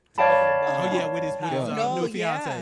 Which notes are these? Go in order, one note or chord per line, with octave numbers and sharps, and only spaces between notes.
C#5 D5 F5 G5 A5 B5